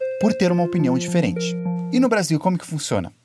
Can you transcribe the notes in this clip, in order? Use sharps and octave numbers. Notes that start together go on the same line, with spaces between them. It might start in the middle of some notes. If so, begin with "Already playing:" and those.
Already playing: C5
C5
F4
F3
F3
A#4
F3